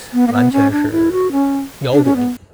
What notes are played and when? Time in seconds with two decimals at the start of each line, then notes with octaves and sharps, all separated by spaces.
0.13 B3
0.27 A#3
0.33 B3
0.53 C#4
0.72 D4
0.92 E4
1.12 F#4
1.32 C#4
1.92 D4
2.05 C#4
2.16 B3